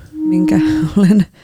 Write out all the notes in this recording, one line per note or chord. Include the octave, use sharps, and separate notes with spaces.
D#4